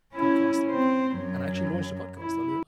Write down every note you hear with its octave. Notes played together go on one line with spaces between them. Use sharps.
C#4 E4
C4 C5
F#2 F#3
E4